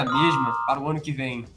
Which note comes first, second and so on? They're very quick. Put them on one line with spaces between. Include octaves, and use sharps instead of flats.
D#6 F6 C6 A#5 D6